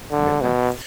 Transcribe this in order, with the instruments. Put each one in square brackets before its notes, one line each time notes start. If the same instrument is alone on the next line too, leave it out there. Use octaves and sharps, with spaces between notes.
[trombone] D3
B2